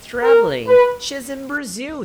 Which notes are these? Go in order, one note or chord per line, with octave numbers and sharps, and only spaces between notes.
A#4
B4